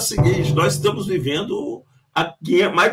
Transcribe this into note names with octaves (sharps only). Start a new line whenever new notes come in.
G#2 B2 D3